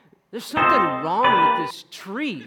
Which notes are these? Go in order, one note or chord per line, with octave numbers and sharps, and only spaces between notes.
C4 F4 A4 C5 D#5
A#3 D4 G4 B4 D5